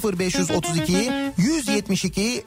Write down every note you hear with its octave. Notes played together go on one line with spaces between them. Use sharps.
C#4
D#4
F4
D#4
C#4
C#4
C#4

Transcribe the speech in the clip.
0532 172